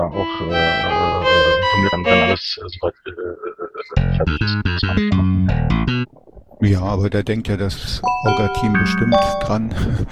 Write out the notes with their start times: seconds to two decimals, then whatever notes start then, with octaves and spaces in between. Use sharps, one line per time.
0.13 E4
0.51 E5 G5
0.88 G#4
1.23 C5
1.62 B5
2.05 A#3 C#5
3.96 F1
4.27 D2
4.41 G#2
4.65 F2
4.83 F#2
4.97 G#3
5.12 F#2
5.49 D#1
5.70 A1
5.87 B2
8.04 F#5 B5 E7
8.26 G4 F#5 B5 F6
8.74 F#3 G#3 G6 C#7
9.12 D5 G5 C#6